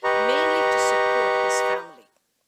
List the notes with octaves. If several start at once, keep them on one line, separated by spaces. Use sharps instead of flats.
G4 B4 D#5 A#5 C#6